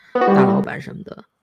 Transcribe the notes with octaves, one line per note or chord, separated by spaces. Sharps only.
B3
F#4
G3